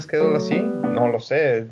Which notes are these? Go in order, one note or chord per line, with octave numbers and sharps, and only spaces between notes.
F#3 A3
G3 B3
B3 D4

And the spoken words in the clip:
schedule así? No lo sé.